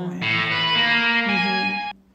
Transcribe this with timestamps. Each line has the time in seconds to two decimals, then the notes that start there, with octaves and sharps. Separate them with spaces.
0.22 A2
0.50 B4
0.75 A#3
1.29 G#5